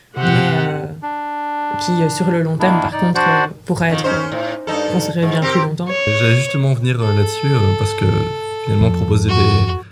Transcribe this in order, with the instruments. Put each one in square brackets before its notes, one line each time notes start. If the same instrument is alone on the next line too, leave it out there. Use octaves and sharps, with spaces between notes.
[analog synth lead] C3 [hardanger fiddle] C4 G4 [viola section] F#5
[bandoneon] D4
D#3 A#3 D4 E4
D#4 D5
D4 F#4 C5 D5 F#5
[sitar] F2 D#3
C#4 D#4 C5
A2
G2 D#4 A4
G#2
C4 G4 A#4
[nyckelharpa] C#5
[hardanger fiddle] A4
[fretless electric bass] F2 F3
[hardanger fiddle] F#4